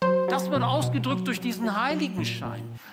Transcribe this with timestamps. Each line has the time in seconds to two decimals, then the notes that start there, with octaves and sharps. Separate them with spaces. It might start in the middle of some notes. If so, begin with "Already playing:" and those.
0.02 F#3 C5
0.28 F#3
0.56 B2
0.83 B2
1.10 F#3
1.38 F#3
1.64 F#3
1.91 F#3
2.18 A#2
2.45 A#2